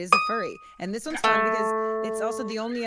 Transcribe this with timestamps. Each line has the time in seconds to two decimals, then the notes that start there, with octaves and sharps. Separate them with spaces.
0.13 D#6
1.24 A3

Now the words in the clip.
is a furry. And this one's fun because it's also the only